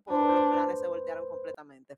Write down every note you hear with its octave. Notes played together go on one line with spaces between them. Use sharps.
D4 C5
B4
C5